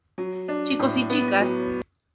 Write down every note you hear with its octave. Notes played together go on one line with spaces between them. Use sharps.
F#3
D4
A2
B3
F#3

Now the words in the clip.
Chicos y chicas,